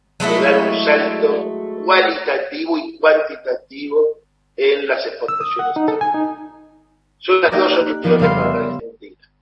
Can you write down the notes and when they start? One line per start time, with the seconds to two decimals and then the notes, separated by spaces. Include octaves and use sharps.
0.20 F#3 G#3 A3 E4
5.28 E6
5.41 D#6
5.59 F#5
5.76 D#4
5.88 A4
6.01 G#5
6.14 D#4
7.51 A#3 D#4 G4 A#4 D5
7.73 F#6
8.04 F3 B3 D4
8.19 F1 C#3 G3 F5 B5 C6
8.41 E5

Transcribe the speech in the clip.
de dar un salto cualitativo y cuantitativo en las exportaciones. Son las dos soluciones para la Argentina.